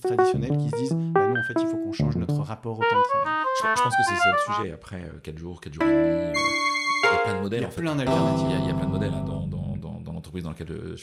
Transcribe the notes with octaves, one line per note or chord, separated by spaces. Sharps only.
F#4
F#4
C#2
D3
A#4
E3
G4
G6
E4
D2
F2
D3
A#4
B4
C#5
D#4
C5
A3
B3
G5
F4
F5
D5
G#3
D4 E4
C#6 C7
G#4 A#4 C5 F5
G1 C3 E3 C4